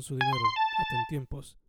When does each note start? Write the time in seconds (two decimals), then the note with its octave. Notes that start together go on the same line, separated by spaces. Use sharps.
0.21 G#5
0.33 C6
0.44 C6
0.56 A5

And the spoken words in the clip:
su dinero, hasta en tiempos